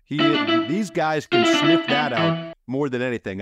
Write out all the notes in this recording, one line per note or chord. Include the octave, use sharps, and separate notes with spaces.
E4
D4
E4
F4
E4
D4
E4
B3
E3